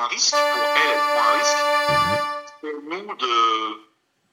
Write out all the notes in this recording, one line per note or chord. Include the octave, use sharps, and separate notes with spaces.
D4 D5